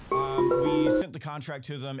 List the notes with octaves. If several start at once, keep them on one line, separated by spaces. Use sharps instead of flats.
G4
F4
B4
D#4
C5